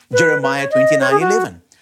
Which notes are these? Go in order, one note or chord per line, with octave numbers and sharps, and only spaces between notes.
B4
B4
C#5
D#5
C#5
G#4
F#4